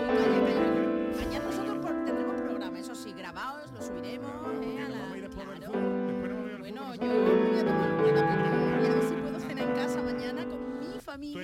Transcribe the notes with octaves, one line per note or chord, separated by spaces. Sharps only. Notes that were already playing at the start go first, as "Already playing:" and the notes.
Already playing: B3 D4
A3 C4
G3 B3
B3 D4
C4 E4
E4
D4
C4 E4
C4 E4
B3 D4
C4 E4
B3 D4
A3 C4
G3 B3
B3
A3
G3
F#3 A3
E3 G3
E3
D3
E3
E3 G3
G3 B3
A3 C4
B3 D4